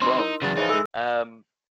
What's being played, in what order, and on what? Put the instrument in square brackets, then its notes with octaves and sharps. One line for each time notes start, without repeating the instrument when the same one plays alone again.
[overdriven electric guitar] C4 D#4 [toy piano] C6
[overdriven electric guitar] D#4 [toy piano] E4 A#4
[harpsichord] E2 A5 [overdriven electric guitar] C#3 F#3
[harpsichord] C#3 E3 F3 [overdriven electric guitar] D#4
[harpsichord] E3 G#3 [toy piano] A4 G#5 E6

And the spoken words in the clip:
wrong. Um,